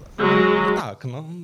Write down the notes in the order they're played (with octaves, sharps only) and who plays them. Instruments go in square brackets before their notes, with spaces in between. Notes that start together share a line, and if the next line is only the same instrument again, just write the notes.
[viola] F#3 G#3